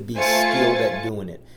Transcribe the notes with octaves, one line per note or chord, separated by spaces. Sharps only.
A3 F4 C5 G#5 A6 C#7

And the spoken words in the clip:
be skilled at doing it.